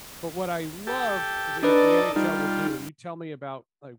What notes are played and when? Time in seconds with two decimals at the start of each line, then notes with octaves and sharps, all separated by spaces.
0.87 G4 A4
1.63 D4 D#4 A4 B4 D5
2.16 G3 D#4 F4